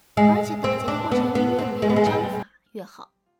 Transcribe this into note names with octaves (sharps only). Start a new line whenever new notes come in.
G#3
C4
D4
B3
B3
C4
G#3
B3
G#3
G3